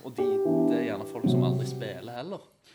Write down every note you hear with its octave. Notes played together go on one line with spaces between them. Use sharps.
G4
E3 B3 D4
C3 F#3 C4